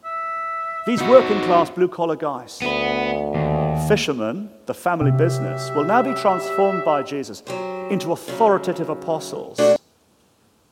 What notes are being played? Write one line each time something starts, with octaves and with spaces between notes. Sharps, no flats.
E5
D#4 F#4
D2 B3 B4
D#2
C3 F#3 C#4 G4 E5
F#3 G4 C5
C#3 F#3
B2 A3 D4 E4 F#4 G#4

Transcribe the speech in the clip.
These working class blue collar guys, fishermen, the family business, will now be transformed by Jesus into authoritative apostles.